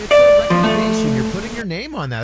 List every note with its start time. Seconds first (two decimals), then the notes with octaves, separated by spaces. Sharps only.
0.11 D5
0.50 F3
0.64 A3